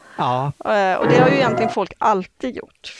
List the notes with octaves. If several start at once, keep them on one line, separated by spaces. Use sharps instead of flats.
D3 E3 G3 C#4 A#4
D3 E3 F3 G3 G#3
B2
F5